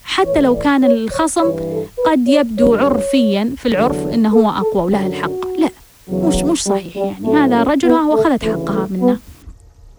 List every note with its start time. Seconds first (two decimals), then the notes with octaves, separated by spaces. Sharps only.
0.23 E3 C#5
0.28 A2
0.53 D5
0.82 C#5
1.12 C#5
1.40 G2 E3 C#5
1.70 A4
1.99 B4
2.28 C#5
2.57 G2 D3 F#3 C#5
2.87 C#5
3.74 E2 D3 F#3
4.33 A4
4.62 A4
4.91 F#2 D3 F#3 G4
5.21 F#4
6.08 E2 C#3 F#3
6.66 G3
6.96 G3
7.25 A2 F#3 A3
7.54 C#4
7.83 B3
8.12 A3
8.41 D2 C#3 E3 A3
8.71 A3
9.00 B3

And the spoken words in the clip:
حتى لو كان الخصم قد يبدو عرفيا في العرف إنه هو أقوى وله الحق. لا مش مش صحيح يعني. هذا رجل هو أخذت حقها منه